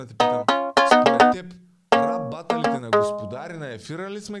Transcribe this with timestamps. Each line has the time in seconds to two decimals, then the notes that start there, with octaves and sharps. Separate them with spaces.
0.20 B3 D#4
0.48 C#4 F4
0.77 C#4 F4
0.91 B3 D#4
1.06 A#3 C#4
1.20 B3 D#4
1.92 A#3 C#4
2.50 A#3
2.64 A#3 C#4
2.93 G#3